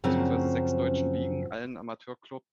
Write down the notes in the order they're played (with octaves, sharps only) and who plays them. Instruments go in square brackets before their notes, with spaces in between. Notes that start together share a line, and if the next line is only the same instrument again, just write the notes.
[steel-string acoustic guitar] F#2 C#3 F3 F#3 C4